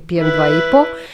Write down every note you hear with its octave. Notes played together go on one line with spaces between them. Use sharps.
E4 B4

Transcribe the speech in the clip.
PM2,5.